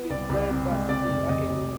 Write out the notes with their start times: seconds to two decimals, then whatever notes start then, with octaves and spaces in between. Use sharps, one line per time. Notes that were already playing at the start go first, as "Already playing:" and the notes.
Already playing: B3
0.10 C2 D5
0.29 C2
0.50 C3
0.69 G#3
0.89 C3 D5
1.09 F1
1.29 F1 D#5
1.49 F1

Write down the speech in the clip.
the very first thing. Okay, you will